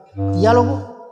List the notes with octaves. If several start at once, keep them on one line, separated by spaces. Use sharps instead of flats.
G2